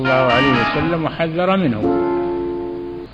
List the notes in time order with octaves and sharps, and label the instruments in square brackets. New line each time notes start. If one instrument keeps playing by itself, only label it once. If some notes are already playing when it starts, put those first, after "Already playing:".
[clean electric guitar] F4 A#4
C#2 D4 D5 A#5
E4 G#4 A#4 D#5
D3 C4
[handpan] C#4 F4 A4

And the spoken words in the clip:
الله عليه وسلم وحذر منه.